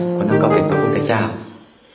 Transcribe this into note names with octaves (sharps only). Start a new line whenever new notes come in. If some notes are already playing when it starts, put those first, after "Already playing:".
Already playing: F3
D#3 G4
G#4
D3 G4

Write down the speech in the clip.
คนนั้นก็เป็นพระพุทธเจ้า